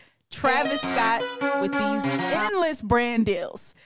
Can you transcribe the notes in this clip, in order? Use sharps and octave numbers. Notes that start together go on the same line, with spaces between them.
A#3
D#5
F2
B4
C#4
C#4
C3
F3
G#3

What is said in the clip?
Travis Scott with these endless brand deals.